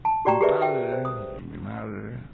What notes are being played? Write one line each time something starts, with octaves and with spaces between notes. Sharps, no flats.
A5
F#4 G4 D5 G5 A#5 C#6
G4 G#4 A#4 B4 D5 E5
E5 G5
C5
D#6